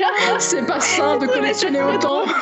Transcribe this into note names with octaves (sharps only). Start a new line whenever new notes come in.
F#4
G#4
F#3 A#4
D#3
G#2
G#2
F#4
G#2 G#4
F#3
G#2
F#3
A#2 B4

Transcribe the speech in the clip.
C'est pas sain de collectionner autant.